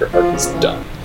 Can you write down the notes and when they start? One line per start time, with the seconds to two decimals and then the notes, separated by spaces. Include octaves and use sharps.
0.13 F3 F4
0.23 F3
0.33 C#3 C#4
0.43 A#2
0.54 E3